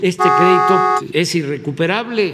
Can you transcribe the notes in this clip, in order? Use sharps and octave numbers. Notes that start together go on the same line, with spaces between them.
F#4 G#4